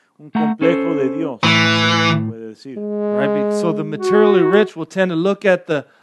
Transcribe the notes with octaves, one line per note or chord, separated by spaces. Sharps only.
A3 F#5 A#5
C#4 A4 C5
A2 E3
G#3
F#4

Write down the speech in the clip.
un complejo de Dios, se, se puede decir. Right? So the materially rich will tend to look at the